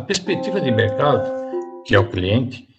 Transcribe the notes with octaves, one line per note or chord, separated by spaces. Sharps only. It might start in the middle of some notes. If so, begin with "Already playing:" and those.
Already playing: G#5
C4 D#4
C5
C5
F4
F4